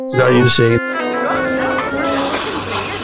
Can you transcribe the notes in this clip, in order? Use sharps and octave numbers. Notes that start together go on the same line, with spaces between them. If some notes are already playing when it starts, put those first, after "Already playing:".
Already playing: C4
G#4
G4
F#4
F#4
C4 F4
E4
B3 D#4
E4
C4 E4
F#4
F4
F#4
F#4
A4
C#4 A#4
F5
E5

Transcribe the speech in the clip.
So, are you saying?